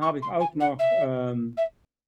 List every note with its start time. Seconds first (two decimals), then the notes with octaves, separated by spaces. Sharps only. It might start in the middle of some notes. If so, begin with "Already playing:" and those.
0.02 C#6
0.22 C6
0.40 G#5
0.60 F#5
0.79 E5
1.57 E5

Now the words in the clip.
habe ich auch noch ähm,